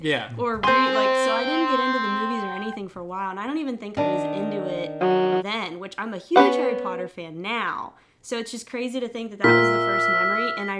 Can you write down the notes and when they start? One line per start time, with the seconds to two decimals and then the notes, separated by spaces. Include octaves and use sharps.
0.64 C5 G5 G#5 C6
3.97 D#3 D4
5.01 F#3
6.36 B3 C#4 B4 F#5
9.44 A#2 E5 F6 B6